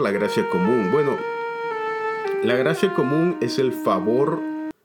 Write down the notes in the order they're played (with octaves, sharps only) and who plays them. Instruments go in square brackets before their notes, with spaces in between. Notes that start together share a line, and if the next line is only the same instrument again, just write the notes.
[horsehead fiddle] A#4
A4
A#4
A4
G4
F4
D#4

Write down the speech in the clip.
la gracia común? Bueno, la gracia común es el favor